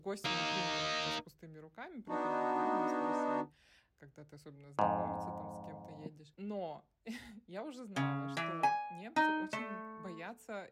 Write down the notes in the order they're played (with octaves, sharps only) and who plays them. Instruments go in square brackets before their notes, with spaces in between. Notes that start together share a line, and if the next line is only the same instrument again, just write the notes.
[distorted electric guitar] A#3 D#4
[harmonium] B3 D4 D#4 F#4
[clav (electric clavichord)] F2 G#2
[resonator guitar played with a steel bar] C#3
E3
G#5
D#4
A3